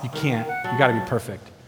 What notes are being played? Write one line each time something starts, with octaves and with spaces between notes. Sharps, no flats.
D#3 A#4
F#5
F#3 A5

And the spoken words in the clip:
You can't. You got to be perfect.